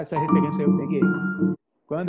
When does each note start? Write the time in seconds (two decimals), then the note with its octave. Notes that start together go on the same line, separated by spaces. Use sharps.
0.16 A#5
0.28 D3 F3 D6
0.65 D3 F3
1.02 D3 F3 F6
1.14 F6
1.38 D3 F3